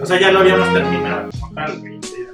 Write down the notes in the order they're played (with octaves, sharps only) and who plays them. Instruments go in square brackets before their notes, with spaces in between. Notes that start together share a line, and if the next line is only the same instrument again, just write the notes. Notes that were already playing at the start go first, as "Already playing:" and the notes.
[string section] F2 F3 G#4
A#4
G#4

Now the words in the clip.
O sea, ya lo habíamos terminado como tal, güey.